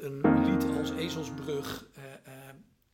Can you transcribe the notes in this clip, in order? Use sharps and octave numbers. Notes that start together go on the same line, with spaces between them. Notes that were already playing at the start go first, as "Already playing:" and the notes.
F2 D#3 A#3